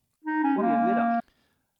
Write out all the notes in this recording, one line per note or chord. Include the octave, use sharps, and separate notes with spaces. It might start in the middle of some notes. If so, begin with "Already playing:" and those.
D#4
C#4
G#3
A#3